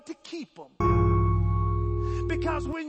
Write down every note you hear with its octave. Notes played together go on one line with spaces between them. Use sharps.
A#1 G2 E3 F4 G#4 C#6